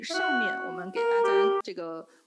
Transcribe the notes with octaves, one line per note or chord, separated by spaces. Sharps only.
E4
F#4
A#4
G4